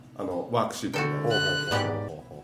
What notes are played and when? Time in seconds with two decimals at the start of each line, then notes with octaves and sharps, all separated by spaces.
0.93 D3 F#4 A4 G5
1.31 F#6
1.71 G#2 G#3 B3 G4 D5